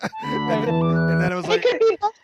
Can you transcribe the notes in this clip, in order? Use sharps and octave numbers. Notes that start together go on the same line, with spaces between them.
A5
D2 D3 B5
E2 E3 A5
D6
F#6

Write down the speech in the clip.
and, and then it was It like, could be